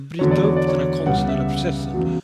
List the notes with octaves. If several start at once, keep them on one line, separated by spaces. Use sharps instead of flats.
E2 D3 F#3 C#5
D5
C#5
D5
C#5
C#2 C#3 G3 B3 F#5
E5
E2 C#3 F#3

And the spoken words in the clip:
bryta upp den här konstnärliga processen mm.